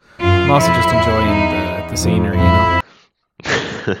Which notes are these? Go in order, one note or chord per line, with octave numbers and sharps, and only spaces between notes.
F#2 F4
F2 E4
E2
D#4
F2
F2 E4